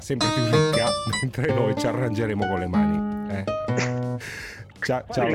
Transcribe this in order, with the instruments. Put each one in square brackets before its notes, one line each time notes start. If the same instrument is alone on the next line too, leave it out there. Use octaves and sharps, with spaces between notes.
[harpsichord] D#4
D#3
D5
D5
B5
[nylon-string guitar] C3
D4
F#5
G#3
D#5
B2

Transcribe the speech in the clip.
sempre più ricca mentre noi ci arrangeremo con le mani eh? ciao, ciao.